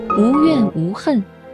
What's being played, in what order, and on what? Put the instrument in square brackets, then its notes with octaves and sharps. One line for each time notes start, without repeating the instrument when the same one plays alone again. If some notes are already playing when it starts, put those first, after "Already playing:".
Already playing: [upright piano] A3
[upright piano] F#3 [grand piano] D#6
[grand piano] C#6
[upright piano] C#3